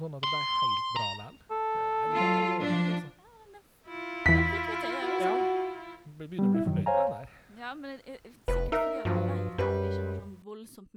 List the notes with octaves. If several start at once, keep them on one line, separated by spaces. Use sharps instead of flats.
C6
A#5
A4
F#3 F4
F3 D4
E4 F4
E2 E3 B6
F#4
G3 B3
E4 E5
F#2 D#3 F#3
C5 C#5 F5 G#5 A#5
F1 B4
D#4 A#4 E5
G2 F3 F#3
F#2 G3 B4